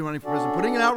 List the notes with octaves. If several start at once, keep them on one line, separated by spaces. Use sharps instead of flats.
C#4 D4 F#4 A4 D5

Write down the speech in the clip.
running for president. Putting it out